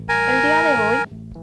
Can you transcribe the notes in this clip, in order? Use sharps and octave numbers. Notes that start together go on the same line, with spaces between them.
A#4 G#5